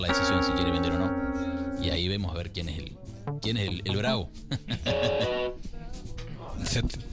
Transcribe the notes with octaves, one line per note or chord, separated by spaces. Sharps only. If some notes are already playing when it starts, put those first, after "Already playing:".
C4 C#4 A#4 C#5
D3
A#1
G#2
B2
A3
G#4 C#5 D5
F#4 B4 D#5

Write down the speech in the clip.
la decisión si quiere vender o no. Y ahí vemos a ver quién es el, quién es el, el bravo. Se,